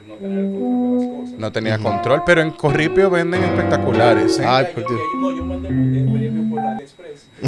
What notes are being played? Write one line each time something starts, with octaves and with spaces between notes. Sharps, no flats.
G3
B3
F4
F#4
E2 G2 F3
C#4 F#4 A4
C#6
C4
E2
C3
A3
G5